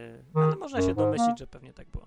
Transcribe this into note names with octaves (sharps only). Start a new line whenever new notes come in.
D#3
F#2
G#2
A#3